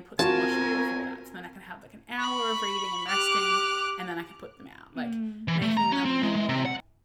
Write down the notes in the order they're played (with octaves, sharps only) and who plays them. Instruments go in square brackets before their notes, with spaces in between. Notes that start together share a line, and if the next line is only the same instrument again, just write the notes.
[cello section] C4 A#4 [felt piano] F4 F#4 [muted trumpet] G#5 [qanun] A5
[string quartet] B5 C#6
G4 D6 F6 F#6
[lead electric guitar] E3
A3
A#5
C#4
C4
G#3
G#3
C3
F#5